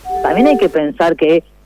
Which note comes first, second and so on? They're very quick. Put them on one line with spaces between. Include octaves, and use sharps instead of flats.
F#5 G4 A4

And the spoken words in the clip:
También hay que pensar que